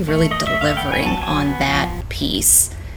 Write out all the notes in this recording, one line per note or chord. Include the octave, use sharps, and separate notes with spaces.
A3
A3 D#5
E5
A3
F5
B3 G5
G#5
F#3
A5
F#3 G#5
B3
F3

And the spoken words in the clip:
really delivering on that piece?